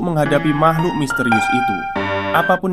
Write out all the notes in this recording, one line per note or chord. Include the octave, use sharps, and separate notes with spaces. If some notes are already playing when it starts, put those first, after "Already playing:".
E3
A#5
F6
G5
G2
G6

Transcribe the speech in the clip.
menghadapi makhluk misterius itu, apa pun